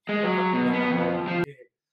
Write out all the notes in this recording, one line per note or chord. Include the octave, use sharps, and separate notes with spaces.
G#3
F#3
B2
B3
F2
F3